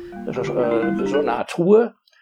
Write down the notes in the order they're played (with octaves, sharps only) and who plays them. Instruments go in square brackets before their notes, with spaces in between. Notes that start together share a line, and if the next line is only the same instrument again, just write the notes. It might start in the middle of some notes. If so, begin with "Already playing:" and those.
Already playing: [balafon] F4
G3 A#3
D3 G4
F4
A3 D4
E4
G3 E4
G4
D4
A4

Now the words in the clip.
äh, so eine Art Truhe.